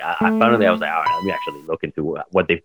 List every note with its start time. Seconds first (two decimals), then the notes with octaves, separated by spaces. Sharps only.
0.21 A3
1.06 B5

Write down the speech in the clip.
I, I finally I was like, all right, let me actually look into what they've